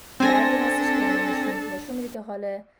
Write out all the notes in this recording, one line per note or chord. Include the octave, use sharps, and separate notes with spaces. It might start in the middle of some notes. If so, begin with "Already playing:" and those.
C4 D4 A4 G#5 A#6